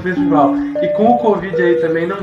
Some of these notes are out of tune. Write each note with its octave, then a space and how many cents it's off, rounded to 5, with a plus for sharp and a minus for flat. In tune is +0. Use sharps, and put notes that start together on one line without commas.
D4 -45
D5 +20
B4 -35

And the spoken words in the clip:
festival. E com o Covid aí também não